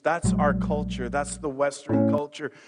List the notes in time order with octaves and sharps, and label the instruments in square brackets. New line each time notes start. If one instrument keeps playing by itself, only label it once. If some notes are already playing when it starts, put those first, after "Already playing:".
[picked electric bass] A#1 F#3 G#3
[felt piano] A2 C#4